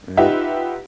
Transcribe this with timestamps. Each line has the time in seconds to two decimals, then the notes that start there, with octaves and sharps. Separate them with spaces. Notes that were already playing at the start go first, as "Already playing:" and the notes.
0.17 D#4 F4 G4 B4 E5 F#5